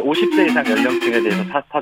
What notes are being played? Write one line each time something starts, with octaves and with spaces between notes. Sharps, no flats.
F4
D#4
B3
B3
C#4
F4
F4
F4
F#3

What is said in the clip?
50세 이상 연령층에 대해서 4차